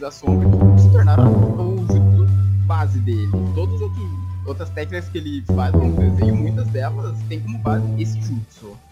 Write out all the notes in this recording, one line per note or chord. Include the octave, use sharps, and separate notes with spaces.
F#2
G2
F#2
G2
B2
A2
G2
A2
G2
F#2
F#2
E2
F#2
A2
A2